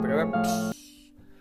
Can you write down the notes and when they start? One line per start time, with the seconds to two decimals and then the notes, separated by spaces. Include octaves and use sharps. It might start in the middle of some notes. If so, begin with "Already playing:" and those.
Already playing: A2 F3 G#4
0.08 C#5
0.21 C#5
0.33 A2 F3 F5
0.49 F5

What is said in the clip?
tac,